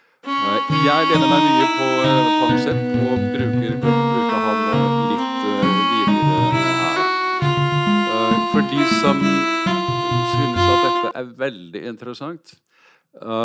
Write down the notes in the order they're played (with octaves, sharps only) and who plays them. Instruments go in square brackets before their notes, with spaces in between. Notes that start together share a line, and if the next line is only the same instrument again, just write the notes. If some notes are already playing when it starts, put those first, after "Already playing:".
[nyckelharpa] C#4
[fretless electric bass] D#3 [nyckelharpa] C#4
[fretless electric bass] E3 [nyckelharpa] D#4
[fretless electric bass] F3
[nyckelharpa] E4
[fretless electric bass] C#3 [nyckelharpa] D#4
[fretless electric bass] C3 [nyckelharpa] B3
[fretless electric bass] B2
A#2
G#2
A2
B2
C3
[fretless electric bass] C#3 [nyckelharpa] A#3
[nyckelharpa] A3
[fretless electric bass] C#3 [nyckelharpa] A#3
[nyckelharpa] C4
[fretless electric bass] F#3 [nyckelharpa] C#4
[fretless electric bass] G#3 [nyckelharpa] D#4
[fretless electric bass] D3
B2
[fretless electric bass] C3 [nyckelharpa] E4
[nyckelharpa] F#4
[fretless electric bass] C#3 [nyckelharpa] F4
[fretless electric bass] C#3
D3
G#3
A3
G#3
[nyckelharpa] E4
[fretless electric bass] A3
G3
[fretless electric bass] G3 [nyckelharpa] E4
[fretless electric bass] F#3 [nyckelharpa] F4
[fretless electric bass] C3
B2
B2
[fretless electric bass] F#2 [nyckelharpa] F4